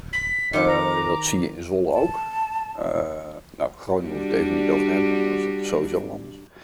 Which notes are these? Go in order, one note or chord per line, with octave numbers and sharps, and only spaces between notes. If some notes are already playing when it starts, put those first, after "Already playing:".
B6
D#3 B4 C5 D6 C#7
A#5
A5
G3 D4 F#4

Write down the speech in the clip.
Uh, dat zie je in Zwolle ook. Nou, Groningen hoeft het even niet over te hebben, want dan is het sowieso anders.